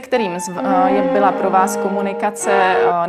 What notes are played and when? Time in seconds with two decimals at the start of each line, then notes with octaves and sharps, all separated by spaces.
0.15 A5
0.57 C4 C#4
1.32 G#3 A#4
2.42 F#4 A#4